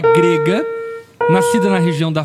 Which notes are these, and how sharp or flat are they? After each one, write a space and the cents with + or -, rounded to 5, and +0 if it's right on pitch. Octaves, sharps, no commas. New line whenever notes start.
A#4 -35
A#4 +40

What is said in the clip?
grega, nascida na região da